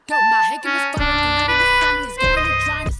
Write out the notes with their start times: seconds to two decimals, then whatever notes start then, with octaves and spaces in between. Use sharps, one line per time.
0.11 A5
0.65 C#4
1.00 D4
1.48 B4
2.19 C5
2.37 D#5